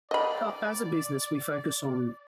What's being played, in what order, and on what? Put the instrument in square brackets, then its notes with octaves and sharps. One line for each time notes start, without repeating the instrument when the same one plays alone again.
[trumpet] D5 [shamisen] D#5 B5